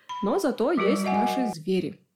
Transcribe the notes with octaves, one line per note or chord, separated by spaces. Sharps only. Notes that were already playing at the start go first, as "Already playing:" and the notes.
B5
F#3 G3 F#4 A#4 D5
D#5 E5 F#5 G#5